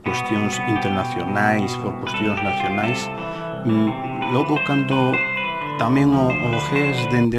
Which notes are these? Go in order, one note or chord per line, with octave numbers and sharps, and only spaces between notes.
B2 B3
C2
B3
B2
B3
C2
B2 G4
B2
C2
B2
B2
B2
C2
C2
B4
C2 A4
C2
G4
C2
F4
C2
C3 A4
C2
E3
E3
C2
E3
C3
C3
C3 B4
E3
C2 C5
C2
C3 B4
C2 C5
C2
B4
E3
D3
D2
D2
F3
D2 C5
D3
B4
F3
C5
D3
D2 B4